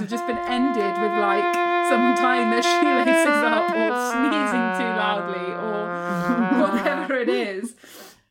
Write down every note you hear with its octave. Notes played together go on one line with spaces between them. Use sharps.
F4
F4
F4
E4
D4
D#4
F4
E4
B3
A#3
G#3
F#3
F3
F#3
G3
F#3